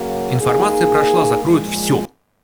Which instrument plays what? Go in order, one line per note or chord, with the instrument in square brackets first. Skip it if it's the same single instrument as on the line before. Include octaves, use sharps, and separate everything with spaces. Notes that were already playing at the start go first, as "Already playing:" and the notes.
Already playing: [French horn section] C#3 F#3 A#3
A#3 D#4 G#4
A#2 F3 G#3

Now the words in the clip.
информация прошла, закроют все.